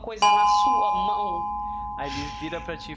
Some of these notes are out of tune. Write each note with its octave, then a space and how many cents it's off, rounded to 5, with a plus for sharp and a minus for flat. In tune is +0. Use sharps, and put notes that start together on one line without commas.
G#5 +0 C6 -35